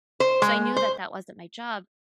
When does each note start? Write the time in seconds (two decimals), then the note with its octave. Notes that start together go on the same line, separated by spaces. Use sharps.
0.20 C5
0.42 G#3
0.76 C5